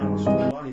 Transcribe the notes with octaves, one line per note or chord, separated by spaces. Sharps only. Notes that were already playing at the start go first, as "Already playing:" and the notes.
Already playing: G2 D#3 G#3
C3 E3 G#3 D#5